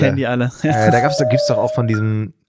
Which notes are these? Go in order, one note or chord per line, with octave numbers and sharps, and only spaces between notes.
F#5
F#5
C#5
D#5
D5
D#5
F6